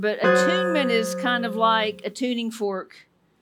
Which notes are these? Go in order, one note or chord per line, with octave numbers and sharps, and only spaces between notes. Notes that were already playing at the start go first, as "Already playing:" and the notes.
F#3 C5 D#6 F#6 G#6 A6